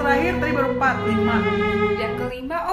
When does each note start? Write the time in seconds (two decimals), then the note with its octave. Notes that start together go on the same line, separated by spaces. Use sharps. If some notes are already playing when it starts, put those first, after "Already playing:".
Already playing: B2 F#3 B3 B4
0.84 G#2 F#3 A3 G#4
1.96 B2 F#3 B3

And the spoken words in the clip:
terakhir tadi baru 4, 5 Yang kelima,